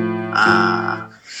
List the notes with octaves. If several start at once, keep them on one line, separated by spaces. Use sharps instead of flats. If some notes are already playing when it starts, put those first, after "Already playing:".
Already playing: A2 F3
A2 F3